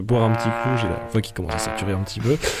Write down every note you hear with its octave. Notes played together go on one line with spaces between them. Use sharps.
A#2
A2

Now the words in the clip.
boire un petit coup. J'ai la voix qui commence à saturer un petit peu.